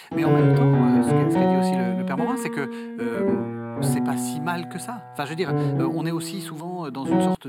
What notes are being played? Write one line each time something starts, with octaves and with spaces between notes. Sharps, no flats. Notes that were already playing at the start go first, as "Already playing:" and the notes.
E3
D3
C#3
C#3
B2
A#2
D3
E3
F#3
A#3
A#3
G3
A#2
C#3
B2
D3
C#3
E3
E3
E3
F#3